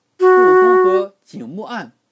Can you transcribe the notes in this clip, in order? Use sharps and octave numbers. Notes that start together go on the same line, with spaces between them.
F#4